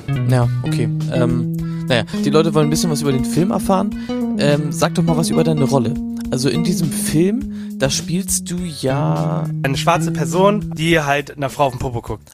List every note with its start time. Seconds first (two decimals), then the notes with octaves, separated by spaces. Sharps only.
0.08 C#3
0.16 B2
0.66 D#3
1.15 E3
2.14 G#3
2.62 A#3
3.11 A#3
3.57 G#3
3.60 A#3
4.09 B3
4.21 A#3
4.35 G#3
4.47 E3
5.08 B3
5.16 A#3
5.24 G#3
5.32 A#3
5.57 A#3
6.55 A#3
6.66 G#3
6.77 F#3
6.87 G#3
7.93 E3
8.03 F#3
8.90 C#3
9.01 D#3
9.96 D#3
10.01 E3